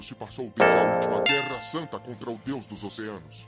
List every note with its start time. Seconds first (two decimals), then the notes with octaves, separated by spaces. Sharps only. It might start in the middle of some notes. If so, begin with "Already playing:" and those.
0.60 A#1 F2 A#3 A4
1.26 F5 A5